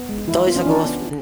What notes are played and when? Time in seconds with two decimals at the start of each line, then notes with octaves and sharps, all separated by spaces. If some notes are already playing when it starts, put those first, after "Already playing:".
Already playing: B3
0.09 G#3
0.28 E3 E4
0.47 B3 F4
0.56 C#4
0.66 E3 D4
0.85 B3